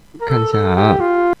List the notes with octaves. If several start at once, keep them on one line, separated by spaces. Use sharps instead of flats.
A#4
A4
A4
G4
F4